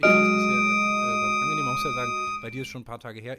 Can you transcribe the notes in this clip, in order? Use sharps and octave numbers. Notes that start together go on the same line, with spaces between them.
F#3 G#3 D#5 D#6 F6 D7